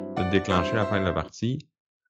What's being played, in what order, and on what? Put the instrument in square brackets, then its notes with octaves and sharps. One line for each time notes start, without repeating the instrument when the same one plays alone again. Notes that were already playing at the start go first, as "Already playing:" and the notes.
Already playing: [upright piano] G2 F#3 C4 E4
[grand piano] D5 F#5
[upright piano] G2 F#3 C4 E4 [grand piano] C5 E5
[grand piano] C5 E5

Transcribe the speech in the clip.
de déclencher la fin de la partie.